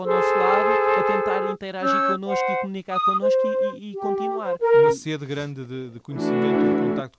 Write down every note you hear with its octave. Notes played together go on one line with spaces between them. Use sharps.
G#4 A4 C5 E6
C#4 C#5 E6 G6
C5 F#5
D#6
C5
G4
C5
A#4
E3 A3 D4 F#4